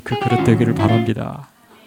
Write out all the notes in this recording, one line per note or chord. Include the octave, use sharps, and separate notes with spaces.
G#4
G4
F#4
G#2 D#3 F#3 C#4 F4
E4
F4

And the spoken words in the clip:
그 그릇 되기를 바랍니다.